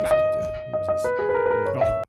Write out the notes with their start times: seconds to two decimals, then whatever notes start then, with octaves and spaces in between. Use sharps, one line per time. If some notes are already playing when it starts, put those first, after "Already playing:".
Already playing: D#5
0.11 D#5
0.73 D#5
0.88 D#5
1.04 B4
1.19 G#4
1.29 B4
1.35 A#4
1.46 B4
1.51 A#4
1.66 C#5
1.81 E5